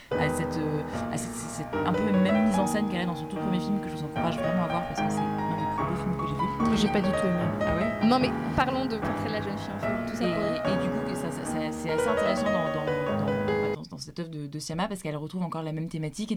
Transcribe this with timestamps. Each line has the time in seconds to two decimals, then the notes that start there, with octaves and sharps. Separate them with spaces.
0.11 E1 E2 D#3 B4
0.93 B1 A#2
1.73 G1 G2 D#3 A#4
1.94 B4
2.14 C#5
2.29 E5
2.35 G5
2.54 D#2 D#3 G#5
3.36 D#2 D#3
4.16 B1 A#2 G5
4.38 C#5
4.44 D#5
4.70 G5
4.97 G#1 G#2 D#3 G5
5.17 G#5
5.38 A#5
5.58 A#5
5.78 C#2 C#3 E3 C#6
6.19 C#6
6.39 B5
6.59 E1 D#2 D#3 C#6
6.86 G5
7.04 C#5
7.13 D#5
7.40 A#1 G#2 E3 C#5
7.61 D#5
7.81 E5
8.01 G5
8.21 E1 D#2 C#3 E3
9.02 G#1 G2 E3
9.83 B1 A#2 E5
10.24 D#5
10.32 E5
10.42 D#5
10.64 E1 E2 C#3 E3 C#5
11.45 D#2 D#3
11.89 A#4
11.98 B4
12.08 C#5
12.17 D#5
12.25 D#2 D#3 E5
12.37 C#5
12.46 D#5
12.66 C#5
12.87 B4
13.06 G#1 G#2 D#3 C#5
13.28 B4
13.48 G#4